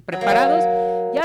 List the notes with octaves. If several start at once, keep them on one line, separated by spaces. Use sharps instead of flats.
F#3
A#3
F#3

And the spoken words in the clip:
preparados. Ya